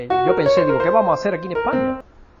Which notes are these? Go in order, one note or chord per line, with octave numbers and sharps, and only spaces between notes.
F#4
A#4
C#5
C5
A#4
C5
A#4
C4